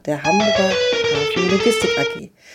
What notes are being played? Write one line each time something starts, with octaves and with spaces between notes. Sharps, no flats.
G#5
E5
C#5
B4
A#4
A#4
A4
G4
G#4
A4
A#4